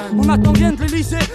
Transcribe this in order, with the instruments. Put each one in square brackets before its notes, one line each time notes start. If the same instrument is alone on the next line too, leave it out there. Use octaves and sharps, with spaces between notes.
[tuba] G#3